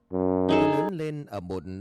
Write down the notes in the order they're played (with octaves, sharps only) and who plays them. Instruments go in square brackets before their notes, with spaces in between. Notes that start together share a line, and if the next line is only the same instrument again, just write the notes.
[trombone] F#2
[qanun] D#4 G#4 A4